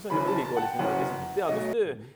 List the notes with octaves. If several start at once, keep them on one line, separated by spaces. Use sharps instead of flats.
F#1 F#2 E3 B5
A5
A5
F#5
G5
F#1 F#2 E3 F#5
B1 B2 F#3 A3 D#5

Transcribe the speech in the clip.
see on juba ülikoolis niimoodi, et esitad mm. teadustöö,